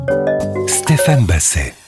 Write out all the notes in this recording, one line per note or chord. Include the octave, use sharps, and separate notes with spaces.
C#5
D#5
F#4
G5
A#5
C#5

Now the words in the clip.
Stéphane Basset.